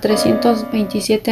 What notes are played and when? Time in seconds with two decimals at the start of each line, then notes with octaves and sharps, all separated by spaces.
0.09 B3 C#4 D5 D#5 F5